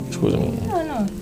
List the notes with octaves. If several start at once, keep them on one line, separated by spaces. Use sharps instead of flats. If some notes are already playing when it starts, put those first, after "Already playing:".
Already playing: C3
F3
F2
A#3